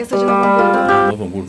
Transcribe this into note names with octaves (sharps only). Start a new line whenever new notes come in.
G3
G3
G3
F4
C4
G4